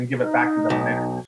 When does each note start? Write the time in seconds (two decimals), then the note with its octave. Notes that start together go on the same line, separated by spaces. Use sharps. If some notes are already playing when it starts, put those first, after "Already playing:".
0.19 D#4
0.70 B1